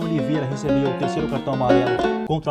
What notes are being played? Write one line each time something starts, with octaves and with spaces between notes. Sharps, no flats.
A3
C4
E3
G#3
C#4
F3
F#3 F4
A#3
D#3
G#3
C#4 F#4
D#3 F#4
F4
A3 F#4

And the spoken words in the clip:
Oliveira recebeu o terceiro cartão amarelo contra